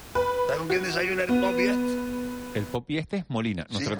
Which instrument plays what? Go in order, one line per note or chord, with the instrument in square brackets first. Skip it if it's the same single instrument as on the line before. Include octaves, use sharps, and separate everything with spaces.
[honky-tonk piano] B4
F#4
B3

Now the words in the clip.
¿Sabes con quién desayuna el pop y este? El Popi este es Molina, nuestro Sí.